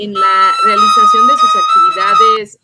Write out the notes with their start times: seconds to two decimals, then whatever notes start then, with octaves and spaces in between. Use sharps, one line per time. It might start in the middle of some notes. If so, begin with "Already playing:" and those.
0.15 E6
0.76 D#6
1.37 D#6
1.68 E6
1.90 E6
1.99 D#6
2.06 E6
2.14 D#6